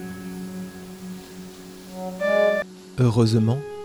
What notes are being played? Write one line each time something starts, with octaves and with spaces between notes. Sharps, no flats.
F#3
G#3 D5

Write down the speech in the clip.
Heureusement,